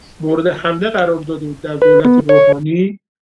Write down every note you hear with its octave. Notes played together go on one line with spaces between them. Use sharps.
B4
B3
C#5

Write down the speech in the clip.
مورد حمله قرار داده بود در دولت روحانی